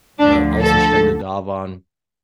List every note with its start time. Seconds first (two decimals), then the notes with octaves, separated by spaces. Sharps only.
0.19 D2 D3 F3 D4
0.61 A4